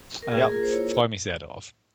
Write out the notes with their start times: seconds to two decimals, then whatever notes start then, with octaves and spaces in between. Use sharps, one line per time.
0.22 A#4
0.31 A#3 G#4
0.42 G#4
0.52 F4 A#4
0.63 C5
0.72 E4 C#5